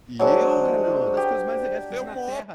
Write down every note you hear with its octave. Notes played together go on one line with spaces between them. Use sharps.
F#3 G#3 D4 C5
G4